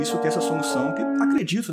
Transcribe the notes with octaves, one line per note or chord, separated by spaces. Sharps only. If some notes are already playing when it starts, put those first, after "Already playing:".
Already playing: A#3
D3
C#4
A2
C#4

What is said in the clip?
isso, ter essa solução que acredito,